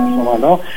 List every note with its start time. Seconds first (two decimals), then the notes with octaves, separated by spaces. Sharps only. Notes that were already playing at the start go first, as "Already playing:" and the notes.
Already playing: B3